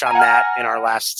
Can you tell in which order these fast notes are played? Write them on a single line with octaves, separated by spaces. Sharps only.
G#5 A#5 F#5 F6 A#6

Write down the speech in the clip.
on that in our last